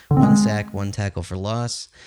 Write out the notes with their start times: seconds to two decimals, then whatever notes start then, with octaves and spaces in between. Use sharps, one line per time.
0.11 D3
0.17 C4
0.23 G#3